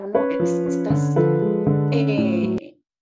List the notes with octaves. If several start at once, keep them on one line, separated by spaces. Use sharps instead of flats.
C#4 B4 C#5
F3
C#4
D3
F3 A4 B4
G#3
D3
C#4
A2
F#3